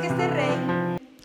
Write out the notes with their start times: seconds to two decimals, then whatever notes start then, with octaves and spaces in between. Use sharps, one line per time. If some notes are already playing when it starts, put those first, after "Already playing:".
Already playing: E3 B4
0.10 C3
0.19 A4
0.29 C3
0.38 D4
0.49 F3 C4
0.69 F3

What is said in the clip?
que este rey,